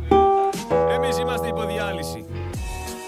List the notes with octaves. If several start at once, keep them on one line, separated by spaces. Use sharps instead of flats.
G4
E2